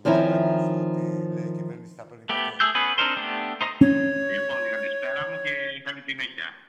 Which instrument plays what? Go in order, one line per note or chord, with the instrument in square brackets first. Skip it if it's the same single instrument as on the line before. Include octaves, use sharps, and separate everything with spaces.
[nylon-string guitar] D#3 F3 C4 C#4 D#4 E4
[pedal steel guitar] A3 B3 G4
A3 G#4 E6 G6
B3 C#4 G#4 B4
C4 D4 D#4 A#4 C5
A3 B3 D4 G4
D#4 C5 D#5 A#5 D#6
[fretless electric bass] C#4 [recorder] C#5